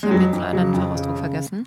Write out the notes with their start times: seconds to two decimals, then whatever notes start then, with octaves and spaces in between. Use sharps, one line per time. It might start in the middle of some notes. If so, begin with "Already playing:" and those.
0.03 G#3
0.11 F2 F#3
0.33 F2
0.52 C#3 F#3
0.74 F2
0.95 C#3
1.14 C#3